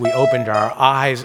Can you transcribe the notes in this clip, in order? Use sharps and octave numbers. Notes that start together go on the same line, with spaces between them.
E5
D#5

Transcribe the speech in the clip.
we opened our eyes